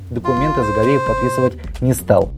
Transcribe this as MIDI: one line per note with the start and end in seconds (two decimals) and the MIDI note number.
0.24 0.62 65
0.62 1.47 72